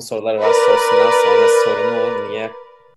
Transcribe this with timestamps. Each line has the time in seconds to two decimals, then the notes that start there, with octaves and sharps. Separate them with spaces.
0.40 A#4 B4 D5